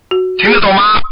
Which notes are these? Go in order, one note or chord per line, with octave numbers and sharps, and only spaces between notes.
F#4
G#4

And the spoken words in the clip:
听得懂吗？